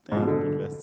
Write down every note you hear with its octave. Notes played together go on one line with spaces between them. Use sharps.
G#2
F3
B2
D3